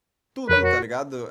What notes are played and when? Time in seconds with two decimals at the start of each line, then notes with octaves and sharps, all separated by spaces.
0.49 F2 A#4 B4 C#5
0.64 F#4